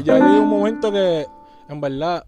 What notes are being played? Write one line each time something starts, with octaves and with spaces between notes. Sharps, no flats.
C4
D4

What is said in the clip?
Ya llega un momento que, en verdad,